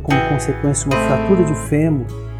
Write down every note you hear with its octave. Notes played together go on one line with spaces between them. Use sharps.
E3 F#4 G#4 G5
A3 C4 D#5 B5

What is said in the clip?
como consequência uma fratura de fêmur,